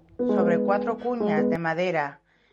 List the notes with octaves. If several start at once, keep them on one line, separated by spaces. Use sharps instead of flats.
B3
G#3
B3
G#3
B3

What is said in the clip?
sobre cuatro cuñas de madera